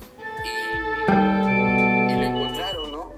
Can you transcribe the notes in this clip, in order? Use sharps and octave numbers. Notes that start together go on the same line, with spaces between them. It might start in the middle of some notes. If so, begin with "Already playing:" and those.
A4 A6
D#2 G3 G5
B2 D7
F#7